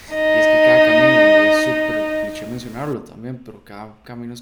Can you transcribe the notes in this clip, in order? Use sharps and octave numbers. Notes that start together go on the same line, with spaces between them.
D#4 D#5